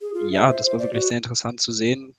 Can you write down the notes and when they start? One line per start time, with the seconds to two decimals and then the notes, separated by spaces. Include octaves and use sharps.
0.01 G#4
0.14 F4
0.33 E5
0.48 C5
0.64 C5
0.79 D5
0.94 F#4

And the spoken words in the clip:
ja, das war wirklich sehr interessant zu sehen.